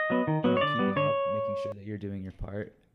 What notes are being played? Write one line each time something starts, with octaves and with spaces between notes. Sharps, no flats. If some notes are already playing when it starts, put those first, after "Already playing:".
Already playing: D#5
F#3 B3
D#3
F#3 B3
C#5
D3 D5
G3 B3
D3 C#5